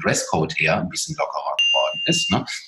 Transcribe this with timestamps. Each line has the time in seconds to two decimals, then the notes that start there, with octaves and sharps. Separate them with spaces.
1.59 F7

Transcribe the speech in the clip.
Dresscode her ein bisschen lockerer geworden ist. Ne?